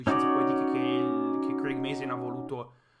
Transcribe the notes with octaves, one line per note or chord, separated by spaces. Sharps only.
C#4 D#4 F#4 C#5 D5